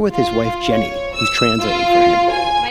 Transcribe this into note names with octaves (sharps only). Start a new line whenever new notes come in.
F4
C#5
E6
F4
G#5